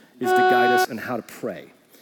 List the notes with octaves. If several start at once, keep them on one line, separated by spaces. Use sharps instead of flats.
F#4